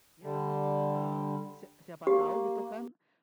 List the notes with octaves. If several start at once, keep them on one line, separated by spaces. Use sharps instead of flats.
D3 G3
A#3 G4